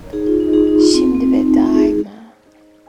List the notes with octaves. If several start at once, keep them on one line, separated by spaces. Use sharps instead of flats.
D#4 G#4
F4
D#4
D#4 G#4
D#4
F4
C4
C4
D#4
D#4
F4
D#4 G#4